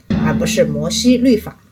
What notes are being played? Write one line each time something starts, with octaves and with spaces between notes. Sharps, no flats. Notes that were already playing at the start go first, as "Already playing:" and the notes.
D#2 F3 F#3 A3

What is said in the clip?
而不是摩西律法。